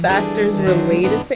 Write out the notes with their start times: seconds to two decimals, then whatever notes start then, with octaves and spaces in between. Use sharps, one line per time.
0.08 E3 G3 D4 G#4 A4
0.67 D#3 F#3 D4 C5
1.04 G#2 C3 E3 B3 C4 D4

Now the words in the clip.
factors related to